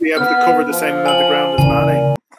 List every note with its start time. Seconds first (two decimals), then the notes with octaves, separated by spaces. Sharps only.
0.17 B3 F6
0.70 F3
1.06 G#5 F#7
1.58 A#2 C#3 E3 G#5